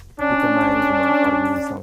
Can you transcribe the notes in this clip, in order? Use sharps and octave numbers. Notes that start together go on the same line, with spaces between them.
C#4 D4